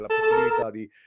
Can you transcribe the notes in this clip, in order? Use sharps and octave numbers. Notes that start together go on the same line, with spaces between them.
A4
A4
A#4